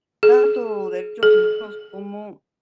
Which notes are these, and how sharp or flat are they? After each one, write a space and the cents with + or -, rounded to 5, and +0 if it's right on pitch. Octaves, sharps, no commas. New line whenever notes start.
G#4 +35
G#4 +45